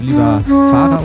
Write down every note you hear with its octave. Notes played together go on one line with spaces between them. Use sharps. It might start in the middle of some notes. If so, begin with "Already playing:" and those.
D4
C#4